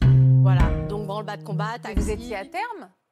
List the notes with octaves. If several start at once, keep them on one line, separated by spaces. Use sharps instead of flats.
C3
D#3
E4